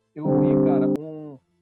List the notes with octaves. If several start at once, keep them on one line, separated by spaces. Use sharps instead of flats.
D3 G3 C4